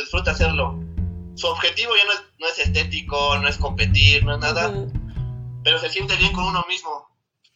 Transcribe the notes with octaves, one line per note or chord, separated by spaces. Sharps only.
E2
F2
E2
F2
F2
F2
F2
F#2
E2
E2
F2
F#2
G2
G2
A2
A#2
B2
A2
B2
C3
D3
E3
F#3
E3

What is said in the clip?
disfruta hacerlo. Su objetivo ya no es, no es estético, no es competir, no es nada, pero se siente bien con uno mismo.